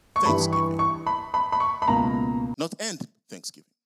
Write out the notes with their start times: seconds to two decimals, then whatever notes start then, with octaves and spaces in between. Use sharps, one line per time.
0.16 C#6
0.25 G2 E3 G3 B5
0.52 C#6
0.79 C#6
1.06 B5
1.34 B5
1.52 B5
1.60 C#6
1.82 B5
1.88 C#2 B2 A#3 A#5